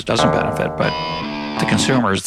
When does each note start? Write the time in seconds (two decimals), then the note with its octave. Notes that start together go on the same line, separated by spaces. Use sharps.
0.19 D#2 D3
0.82 E2 B5
1.23 D3 A3
1.57 A2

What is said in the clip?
it doesn't benefit, but the consumer is